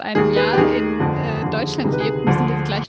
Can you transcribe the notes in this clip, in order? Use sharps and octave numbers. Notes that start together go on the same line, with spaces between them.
D#2 D#3 G#4
B4
G4
D#2 D#3 G#4
G1 F2 D3 F3
D#2 D3 F3
D2 C3 D#3 G#4
B4
G#4
D2 D3 F3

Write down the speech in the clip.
einem Jahr in äh, Deutschland lebt. Müssen wir sie gleich